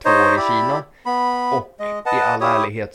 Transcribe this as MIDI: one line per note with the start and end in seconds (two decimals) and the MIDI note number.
0.05 0.36 63
0.05 0.36 72
0.05 0.36 73
0.05 0.36 75
0.37 0.79 64
0.37 0.79 67
0.37 0.79 74
0.37 0.79 83
1.06 1.58 59
1.06 1.58 83
1.80 1.99 56
1.80 1.99 75
2.06 2.35 71
2.06 2.35 75
2.06 2.35 78
2.06 2.35 81
2.41 2.64 64
2.41 2.64 67
2.41 2.64 73
2.41 2.64 87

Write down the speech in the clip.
två år i Kina. Och i all ärlighet